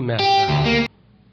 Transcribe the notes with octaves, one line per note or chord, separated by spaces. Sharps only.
G4
D2
A#3